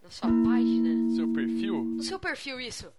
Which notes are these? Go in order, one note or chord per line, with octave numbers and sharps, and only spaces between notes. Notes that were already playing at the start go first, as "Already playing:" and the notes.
A#3 E4